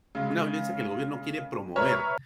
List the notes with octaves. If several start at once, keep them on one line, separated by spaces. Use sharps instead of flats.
C#3 G#3
B4 C#5 E5 A#5 C#6 F6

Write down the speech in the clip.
Una violencia que el gobierno quiere promover.